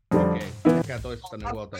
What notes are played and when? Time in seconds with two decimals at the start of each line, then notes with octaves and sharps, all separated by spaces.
0.11 F2 D3 G3 D4
0.65 E3 B3 E4